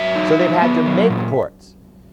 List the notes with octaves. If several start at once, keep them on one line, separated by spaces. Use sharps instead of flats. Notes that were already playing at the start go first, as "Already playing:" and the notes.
Already playing: F#3 E5
D#4
F#3
B3
F#3
A#2